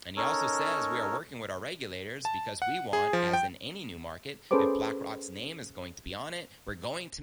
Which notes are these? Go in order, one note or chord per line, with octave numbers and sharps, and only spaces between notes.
C#4 D#4 A4 A#4 C#5
A5
F#5
G#4
F3
G5
C#4 G#4 A4 B4 C5 D6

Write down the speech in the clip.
And he also says we are working with our regulators because we want, as in any new market, if BlackRock's name is going to be on it, we're going to